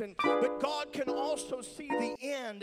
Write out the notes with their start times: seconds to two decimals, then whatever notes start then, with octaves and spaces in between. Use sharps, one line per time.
0.19 D6
0.24 D4 F4 G#4 B4 B5
1.07 D4 F4 G#4 B4
1.90 D4 F4 G#4 B4 A#5